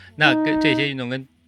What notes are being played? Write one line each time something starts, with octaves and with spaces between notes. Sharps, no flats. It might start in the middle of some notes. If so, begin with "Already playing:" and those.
D#4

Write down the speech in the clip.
那跟这些运动跟